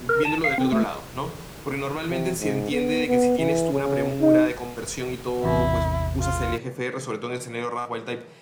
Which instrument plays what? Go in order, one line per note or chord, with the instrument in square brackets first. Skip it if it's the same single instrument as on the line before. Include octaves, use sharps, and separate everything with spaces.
[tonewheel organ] A#4
A5
F5
C4
A3
[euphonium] C3
G#2
B3
B3
E3
C#3
D#4
[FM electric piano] A1 E2 C3 [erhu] E4
[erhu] F4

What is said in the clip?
viéndolo del otro lado, ¿no? Porque normalmente se entiende de que si tienes tú una premura de conversión y todo, pues usas el EGFR, sobre todo en el escenario RAS wild type.